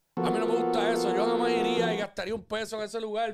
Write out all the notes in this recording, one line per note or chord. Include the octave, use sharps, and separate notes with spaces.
F3 A#3 B3 F#4 A4